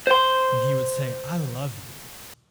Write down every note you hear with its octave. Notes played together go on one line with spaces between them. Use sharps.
C5 C6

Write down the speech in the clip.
and He would say, I love you.